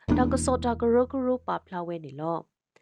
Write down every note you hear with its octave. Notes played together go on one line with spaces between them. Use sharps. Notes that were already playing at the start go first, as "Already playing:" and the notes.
E1 E2 A#3 D4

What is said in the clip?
ဒါကစောတာဂရိုဂရိုပါဖလာဝဲနေလော